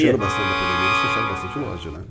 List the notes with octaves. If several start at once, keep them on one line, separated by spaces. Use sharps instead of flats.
B3 C#4 A4 C6 D6 D#6